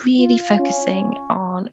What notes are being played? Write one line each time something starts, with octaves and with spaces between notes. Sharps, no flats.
F4
C#4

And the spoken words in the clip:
really focusing on